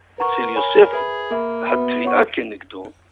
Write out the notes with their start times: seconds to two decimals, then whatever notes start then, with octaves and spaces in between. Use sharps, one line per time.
0.18 A#4 B4 F#5 A#5 C#6
0.55 C#5 G#5 B5
0.93 G#4 B4 E5 B5
1.30 A#3 A#4 E5 B5
1.67 B3 F#4 B4 E5 B5
2.05 C#5 F#5 C#6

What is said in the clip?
אצל יוסף התביעה כנגדו